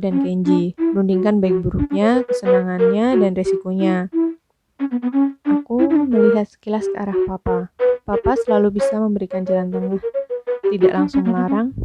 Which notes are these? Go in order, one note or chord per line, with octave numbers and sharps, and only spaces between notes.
C#4
D4
E4
F#4
F#4
D4
D4
C#5
B4
B4
B4
A#4
F#4
G4
E4
E4
C#4
B3
B3
C#4
D4
E4
E4
D4
A#4
G4
F#4
A#4
B4
A#4
G4
A#4
B4
C#5
C#5
C#5
A#4
B4
G4
A#4
C#5
B4
B4
G4
F#4
D4
C#4
A#3
B3
C#4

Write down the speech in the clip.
dan Kenji. Rundingkan baik buruknya, kesenangannya, dan resikonya. Aku melihat sekilas ke arah papa. Papa selalu bisa memberikan jalan tengah. Tidak langsung melarang,